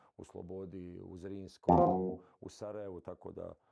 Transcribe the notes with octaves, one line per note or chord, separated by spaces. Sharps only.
F2
F3
F#2